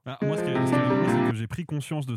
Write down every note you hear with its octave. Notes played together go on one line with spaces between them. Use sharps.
G#3
F3
C3
D4
G3
A#2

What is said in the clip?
Ah, moi, ce qui est, ce qui est rigolo, c'est que j'ai pris conscience de